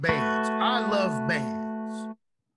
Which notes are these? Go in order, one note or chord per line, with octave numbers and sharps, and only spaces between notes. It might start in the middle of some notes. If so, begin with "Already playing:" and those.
A3 F#4 B4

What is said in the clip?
bands. I love bands.